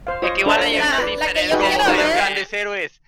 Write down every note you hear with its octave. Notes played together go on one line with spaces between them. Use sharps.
C5 F5
F4 C5 C#5 D#5 C#6
D4 A4 C5 E5 A5 A#5
B4 D5
D#4 F#4 G#4 B4 G5
D#4 F#4 G#4 A#4 C5 D5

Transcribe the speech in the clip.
es que igual hay La- una la diferencia. Como ver- grandes héroes.